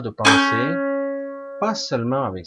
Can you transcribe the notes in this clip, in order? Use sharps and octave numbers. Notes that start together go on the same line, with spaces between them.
C#4 C#6 G6